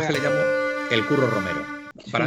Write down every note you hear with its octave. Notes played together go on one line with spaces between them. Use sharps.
D4 C5